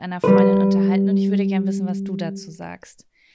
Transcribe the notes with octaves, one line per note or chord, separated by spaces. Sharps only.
G3 B4